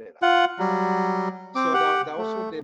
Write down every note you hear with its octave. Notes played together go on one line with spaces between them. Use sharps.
F4 F#5
F#3 G3
C4 D6
G4 F#5
A3